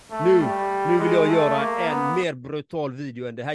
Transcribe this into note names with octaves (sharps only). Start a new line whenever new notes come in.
A3
G3
G#3
A3
A#3
B3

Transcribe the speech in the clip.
Nu! Nu vill jag göra en mer brutal video än det här.